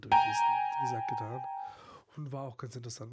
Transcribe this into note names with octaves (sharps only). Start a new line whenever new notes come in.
G5 G#5 A#5